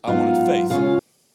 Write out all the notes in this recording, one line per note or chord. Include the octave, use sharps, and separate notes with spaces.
G#2 F#3 B3 D#4 F4 F5
C#3 G#3 C#4 F4 F5